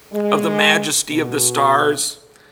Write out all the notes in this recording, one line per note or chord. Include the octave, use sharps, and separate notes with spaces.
G#3
B2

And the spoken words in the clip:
of the majesty of the stars